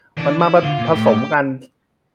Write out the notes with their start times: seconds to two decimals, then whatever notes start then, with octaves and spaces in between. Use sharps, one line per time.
0.17 E3 D4
0.40 E4
0.55 E4
0.63 D3 F4
0.78 A#2
0.85 G4
0.93 A2
1.07 G4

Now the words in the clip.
มันมาผสมกัน